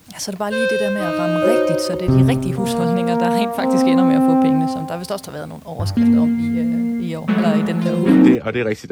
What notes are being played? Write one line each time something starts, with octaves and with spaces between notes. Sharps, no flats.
C5
D#4
F#4 C5 C#5
C3
A#3
C4
G2
A#3 C7
E3 F#3 G#3 A3
F4 C5
E3 F#3 G3 A#3 C4 D#4